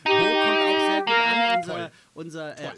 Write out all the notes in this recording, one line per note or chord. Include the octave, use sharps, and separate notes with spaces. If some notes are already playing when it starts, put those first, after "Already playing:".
D#4 G4
G4
A#3 A#4
F5